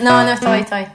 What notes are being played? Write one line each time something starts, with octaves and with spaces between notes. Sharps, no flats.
B2 E5
G3 B3